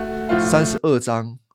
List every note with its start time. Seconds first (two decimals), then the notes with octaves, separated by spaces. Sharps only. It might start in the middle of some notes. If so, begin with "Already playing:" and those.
Already playing: A3 F#4
0.29 A2 F3 A3 F4